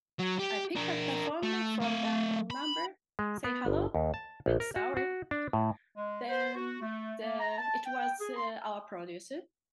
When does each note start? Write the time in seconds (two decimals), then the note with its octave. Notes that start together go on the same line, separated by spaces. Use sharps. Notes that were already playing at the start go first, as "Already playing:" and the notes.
0.20 F#3
0.40 G4
0.76 D4 A#4
1.43 A3
1.82 A3 F5
2.50 B5
3.19 G#3
3.44 B3
3.66 G1
3.95 D#2
4.14 A5
4.46 A#1
4.60 A#4
4.76 F#4
4.97 F#4
5.31 D4
5.53 A2
5.96 G#3
6.29 C5
6.55 F#4
6.82 A3
7.23 A#3
7.40 A#5
7.58 A5
7.86 G5
8.20 G#4
8.37 C6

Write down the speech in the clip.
I pick up the phone from the unknown number, say hello, it's our. Then the it was uh, our producer.